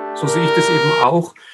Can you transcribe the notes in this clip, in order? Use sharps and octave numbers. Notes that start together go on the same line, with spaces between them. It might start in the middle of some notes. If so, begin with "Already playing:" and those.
Already playing: A3 D4 G4
A#4